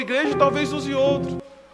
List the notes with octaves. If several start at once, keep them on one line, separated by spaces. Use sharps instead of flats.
G#4
E2 C3 F3 G4
E2 C3 F3 C4 F4